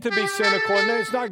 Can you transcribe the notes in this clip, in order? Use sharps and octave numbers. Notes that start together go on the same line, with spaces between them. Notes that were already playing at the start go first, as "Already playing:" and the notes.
G4
A4
A4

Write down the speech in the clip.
to be cynical, and it's not